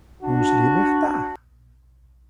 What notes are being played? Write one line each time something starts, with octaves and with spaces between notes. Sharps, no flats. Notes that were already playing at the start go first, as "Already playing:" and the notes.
D4 F#4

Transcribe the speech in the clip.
nos libertar.